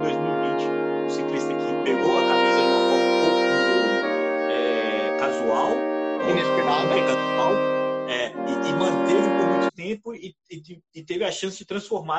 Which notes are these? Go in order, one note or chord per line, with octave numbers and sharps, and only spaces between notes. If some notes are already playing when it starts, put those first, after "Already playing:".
Already playing: D#3 A#3 C#4 F4 G#4
G3 C4 F4 A#4
A#3 D#4 G4 C#5
D#3 G3 C4 G4 C5
G3 A#3 C#4 F4